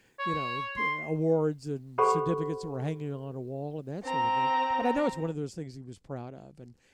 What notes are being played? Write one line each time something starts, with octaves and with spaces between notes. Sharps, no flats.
C#5
C6
G4 A4 C5 F#5 B5 C#6
C4 A#5